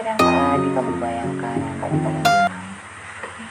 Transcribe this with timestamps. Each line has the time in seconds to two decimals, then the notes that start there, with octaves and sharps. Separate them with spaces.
0.19 F2 D#5
0.53 C#3 F#3
0.87 F2
1.23 C#3 F#3
1.56 F#1
1.91 F2 D#3
2.25 F5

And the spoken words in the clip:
yang tadi kamu bayangkan yang tadi kamu bilang.